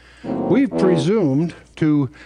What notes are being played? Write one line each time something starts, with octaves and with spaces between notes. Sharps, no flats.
A2 D#3 F#3 A#3 C4
E2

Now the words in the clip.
We've presumed to